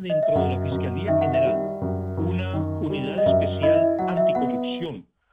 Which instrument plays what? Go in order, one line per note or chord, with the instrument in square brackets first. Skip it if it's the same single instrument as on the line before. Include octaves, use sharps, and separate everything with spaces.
[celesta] D#5
E5
[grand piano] F#2 [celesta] F#5
[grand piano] F#2
[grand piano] D#3 [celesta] E5
[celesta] F#5
E5
[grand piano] G3
F#2
F#2
D#3
G3
[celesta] D#5
[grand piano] F#2 [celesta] E5
[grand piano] E4 [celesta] D#5
[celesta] E5
[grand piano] F#3 [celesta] F#5
[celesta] E5
[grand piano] B3 [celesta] F#5